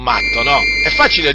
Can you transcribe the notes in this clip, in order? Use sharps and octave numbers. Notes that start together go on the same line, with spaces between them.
C7 D7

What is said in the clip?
matto, no? È facile